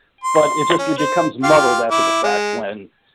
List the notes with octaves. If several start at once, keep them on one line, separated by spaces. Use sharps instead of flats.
C6
C#4
C5
F4 G4 F5
E4 D6
G#3